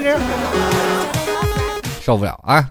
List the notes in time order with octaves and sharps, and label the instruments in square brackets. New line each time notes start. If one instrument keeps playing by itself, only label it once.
[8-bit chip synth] B3
F#3 F#4 G#4
G#4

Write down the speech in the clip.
这受不了啊！